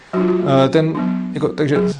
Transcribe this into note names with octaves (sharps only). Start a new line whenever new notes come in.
F#3 D4 F4 F#4
F#4
F#3 B3 D4
F#3 G#4